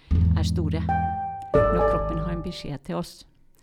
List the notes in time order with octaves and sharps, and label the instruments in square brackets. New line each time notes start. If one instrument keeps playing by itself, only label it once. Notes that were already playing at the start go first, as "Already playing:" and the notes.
[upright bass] E2 G#2
[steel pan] G5
[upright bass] G#1 D#2 [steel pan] A4 D5
[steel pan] D5 G#5